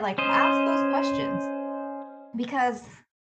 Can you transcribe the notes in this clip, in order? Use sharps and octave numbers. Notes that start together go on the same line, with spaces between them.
C#4 C5 D#5